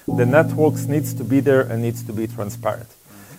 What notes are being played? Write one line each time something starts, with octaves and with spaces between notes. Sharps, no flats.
A#2 E3 B3 C#4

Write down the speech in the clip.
The networks needs to be there and needs to be transparent. Mm-hmm.